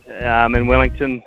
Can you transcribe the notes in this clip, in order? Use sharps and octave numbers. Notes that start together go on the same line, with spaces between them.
E1
A2
B1
D#4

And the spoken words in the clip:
um, in Wellington.